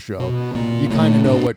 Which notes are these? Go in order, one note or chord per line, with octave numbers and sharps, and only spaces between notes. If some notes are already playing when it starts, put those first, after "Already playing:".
B2
A#2 A#3
A#2 A3
A2 D4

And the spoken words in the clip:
show, you kind of know what